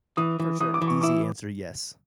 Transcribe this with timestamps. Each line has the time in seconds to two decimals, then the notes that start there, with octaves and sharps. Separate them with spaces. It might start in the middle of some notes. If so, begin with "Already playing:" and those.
0.17 E3 D#6
0.40 E3
0.60 E3 D#6
0.74 D6
0.82 E3
0.88 C#6
1.01 E4 D6